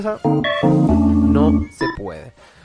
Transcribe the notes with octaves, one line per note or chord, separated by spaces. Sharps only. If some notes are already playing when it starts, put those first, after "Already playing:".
D3 A#3 C4 D#4
D5 E5 C#6
D3 F3 A#3 C4 D#4
E2 A3 C#4 D4
E4 A6